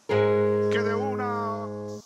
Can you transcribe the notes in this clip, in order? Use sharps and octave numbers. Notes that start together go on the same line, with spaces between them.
G#2 G#3 G#4 A#4